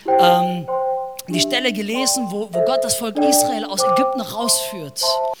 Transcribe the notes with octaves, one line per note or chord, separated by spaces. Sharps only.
E4 G4 C5 G5
C5 G5 C6
D4 G4 E5
A4 D5 G5 C6
A4 C5 E5
D4 A4 D5 G5
C5 G5 D6
C5 E5 A5 C6
C5 E5 A5 C6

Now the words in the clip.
ähm, die Stelle gelesen, wo, wo Gott das Volk Israel aus Ägypten rausführt.